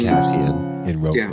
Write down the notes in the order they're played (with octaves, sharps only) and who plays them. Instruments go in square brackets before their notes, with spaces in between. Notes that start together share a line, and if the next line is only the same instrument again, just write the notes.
[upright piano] C#3 F3 F#5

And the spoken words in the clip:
Cassian in Rogue Yeah.